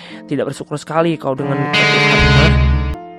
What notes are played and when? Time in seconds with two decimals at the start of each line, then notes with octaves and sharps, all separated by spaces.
1.41 D3
1.74 G#3
2.18 C#2 C3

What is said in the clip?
tidak bersyukur sekali kau dengan nikmat Tuhan, hah?